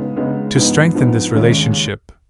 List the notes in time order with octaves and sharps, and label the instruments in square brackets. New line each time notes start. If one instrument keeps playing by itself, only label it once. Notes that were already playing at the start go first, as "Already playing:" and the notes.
Already playing: [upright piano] C#3 G#3 B3 D#4
C#3 G#3 B3 D#4
G#2 F3 B3 D#4
G#2 F3 B3 D#4
D#2 C#3 G#3 C#4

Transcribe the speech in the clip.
To strengthen this relationship,